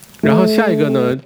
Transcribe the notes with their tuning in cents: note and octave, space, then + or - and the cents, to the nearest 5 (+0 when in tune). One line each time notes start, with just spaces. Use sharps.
A3 -25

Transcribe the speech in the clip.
然后下一个呢？